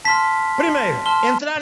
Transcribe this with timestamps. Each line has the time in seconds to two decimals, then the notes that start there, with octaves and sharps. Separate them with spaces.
0.05 A5 C6 F6 B6
1.06 A5 C6 F6 G7